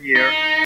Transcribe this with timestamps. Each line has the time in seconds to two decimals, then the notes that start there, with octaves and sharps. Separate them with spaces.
0.16 D#4